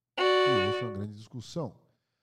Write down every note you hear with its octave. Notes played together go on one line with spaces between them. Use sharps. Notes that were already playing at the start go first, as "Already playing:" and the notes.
F#4 D5